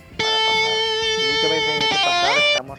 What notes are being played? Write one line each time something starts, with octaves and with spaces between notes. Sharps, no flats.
A4
A4
G4
F4
D5